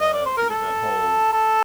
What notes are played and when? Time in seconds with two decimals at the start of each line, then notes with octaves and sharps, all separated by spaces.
0.01 D#5
0.13 D5
0.26 C5
0.37 A#4
0.50 A4
1.33 A4